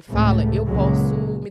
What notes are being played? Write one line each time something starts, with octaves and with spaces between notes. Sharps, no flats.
C#2 A2 C3 A3
C#2 A#2 F#3 G#3